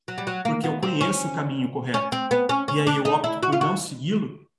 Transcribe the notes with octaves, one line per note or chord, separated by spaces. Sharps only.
F#3
G3
F#3
A#3
B3
C4
C#4
C#4
C4
B3
C#4
C#4
D4
D#4
E4
F#4
F4
F#4